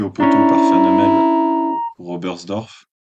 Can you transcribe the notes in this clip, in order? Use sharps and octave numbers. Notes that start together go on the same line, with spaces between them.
C#4 D4 E4 A#5